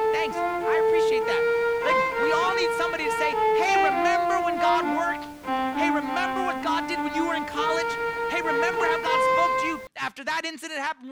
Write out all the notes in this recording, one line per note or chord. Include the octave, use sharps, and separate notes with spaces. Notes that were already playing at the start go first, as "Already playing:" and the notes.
Already playing: A4
F4
A4
A#4
C5
A#4
A#4
A#4
A4
G4
F4
F4
D4
C4
D4
C4
D4
A#4
A#4
A#4
C5